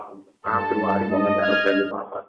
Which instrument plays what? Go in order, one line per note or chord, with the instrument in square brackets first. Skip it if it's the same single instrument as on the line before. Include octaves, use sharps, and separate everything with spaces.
[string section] G2 A4 A5
[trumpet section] D#5
[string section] F6 G#6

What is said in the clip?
Kafir wali mau ngantar banyu apa?